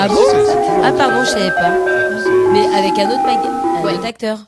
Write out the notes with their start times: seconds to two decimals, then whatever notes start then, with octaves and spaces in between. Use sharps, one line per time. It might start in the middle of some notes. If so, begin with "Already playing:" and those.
0.09 G#4 G#5
0.28 G#4 F#5
0.49 C#4 F5
0.68 F#4 D#5
0.87 C#4 D#5
1.08 A#4 C#5
1.27 C#5 D#5
1.48 C#5
1.57 F5
1.66 F#4
1.86 C#5 D#5
2.07 C#5
2.25 F#4
2.46 D#4
2.66 D#4
2.85 D#4
3.05 C#4
3.24 A#4
3.44 C#4
3.64 F4
3.84 A#4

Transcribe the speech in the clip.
Ah bon Ah pardon, je savais pas. Mais avec un autre, un autre acteur.